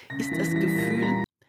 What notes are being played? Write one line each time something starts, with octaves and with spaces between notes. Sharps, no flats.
C#3 A#6
B6
E3 A#6
B6
G3 A#6
B6
A#2 A#6
B6
G3
A#5 A#6